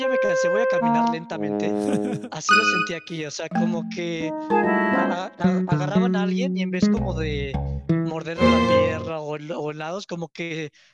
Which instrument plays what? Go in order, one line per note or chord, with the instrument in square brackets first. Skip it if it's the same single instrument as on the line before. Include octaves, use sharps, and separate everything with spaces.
[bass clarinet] C5
A#3
[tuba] G#2
[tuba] G#2 [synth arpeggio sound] D#6 F#6 D#7
[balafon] F3 A3
[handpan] D#4
[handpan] G#3 F4 [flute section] G#4 G#5 A5 [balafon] A#4
[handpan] G3 A3 F#4 [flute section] E4 D#5 A5
[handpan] B3 C#4 C5
[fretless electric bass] F#3
D3
F#3
G#3
B1
C#2
E3
[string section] E2 A#2 C5
F#2